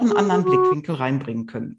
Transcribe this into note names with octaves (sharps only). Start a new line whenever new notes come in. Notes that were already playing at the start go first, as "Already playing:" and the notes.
G#4
G#4
F#4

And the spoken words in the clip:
einen anderen Blickwinkel reinbringen können?